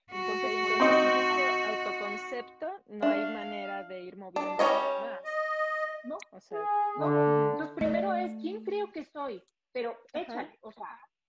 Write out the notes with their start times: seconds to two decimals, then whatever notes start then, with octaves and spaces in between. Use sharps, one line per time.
0.12 F#4
0.80 C4 D#4
3.02 D4 E5 F5 C#6
4.36 D4
4.59 G3 C#4 F4 C#5 D#5
5.25 D#5
6.53 G#4
6.99 D3
7.81 A3 D5 D#5